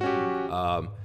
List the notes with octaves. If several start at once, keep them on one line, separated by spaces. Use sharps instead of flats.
C#4 F#4 G4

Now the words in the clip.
yeah Um,